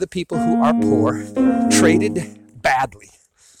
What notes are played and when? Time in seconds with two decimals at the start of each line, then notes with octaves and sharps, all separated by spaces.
0.33 A#3
0.78 G#2
1.36 C4
1.46 A#3
1.67 G#2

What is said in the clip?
the people who are poor traded badly